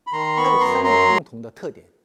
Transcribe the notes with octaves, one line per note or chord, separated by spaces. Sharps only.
B5
D#3 A#5 C6
B3 B5 C#6
F#2 A#5 C6
F#3 A#5 C6